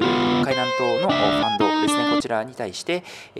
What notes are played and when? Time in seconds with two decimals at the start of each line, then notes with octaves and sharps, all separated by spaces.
0.02 B3 F4
0.51 C5
1.10 D4 E5
1.42 G#5
1.61 D#4
1.88 D4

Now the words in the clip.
海南島のファンドですね、こちらに対して、